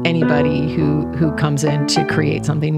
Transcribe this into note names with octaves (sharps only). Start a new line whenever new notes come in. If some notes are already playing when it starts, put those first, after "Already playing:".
Already playing: B2
B3 B4
E2
E2
A3
A3 D4 D5
G4 G5
A1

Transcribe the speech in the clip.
anybody who, who comes in to create something